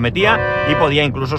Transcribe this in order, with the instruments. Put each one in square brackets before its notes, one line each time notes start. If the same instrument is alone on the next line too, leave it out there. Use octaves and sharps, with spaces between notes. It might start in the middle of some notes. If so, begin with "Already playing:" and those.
[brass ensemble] F#4 B4 C5 D5